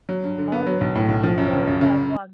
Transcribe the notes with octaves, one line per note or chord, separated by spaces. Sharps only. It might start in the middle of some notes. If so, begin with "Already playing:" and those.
F#3
G2
D3
B3
F#3
B1
A2
B1
F3
F#2
C#3
F#2
C#3